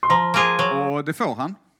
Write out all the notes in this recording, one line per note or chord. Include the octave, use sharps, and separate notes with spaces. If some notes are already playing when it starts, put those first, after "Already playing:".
C6
F3 A#5
A#3 F4 G#4
F#3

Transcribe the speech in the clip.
Och det får han.